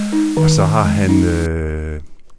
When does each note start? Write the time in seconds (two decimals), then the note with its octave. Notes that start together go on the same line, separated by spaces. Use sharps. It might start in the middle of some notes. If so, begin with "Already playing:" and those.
Already playing: G#3
0.12 D#4
0.37 D#3
0.61 D#3
0.84 G#3
1.09 D#4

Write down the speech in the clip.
Og så har han, øh,